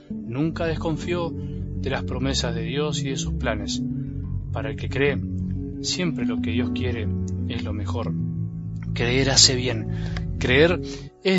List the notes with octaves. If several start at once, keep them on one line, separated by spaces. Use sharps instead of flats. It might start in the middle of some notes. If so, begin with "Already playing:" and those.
A3
A3
F#1
F#1
A3
F#2
C#3
F#2
F#1
F#1
F#2
F#2
C#2
C#2
E3
C#3
E3
C#3
E3
C#2
B3
B3
C#3
C#3
F#1
F#1
F#1
C#3
F#1
C#3
F#2
F#2
F#1
C#3
C#3
C#3
B3
B3
F#2
B3
F#2
F#2
F#3
F#2
B3
F#2
F#2
B3
E3
A2
A2
A1
A1
A1
A2
A1
A2
A1
A1
A1
F#1
F#1
E2
F#1
C#3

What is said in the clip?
Nunca desconfió de las promesas de Dios y de sus planes. Para el que cree, siempre lo que Dios quiere es lo mejor. Creer hace bien. Creer es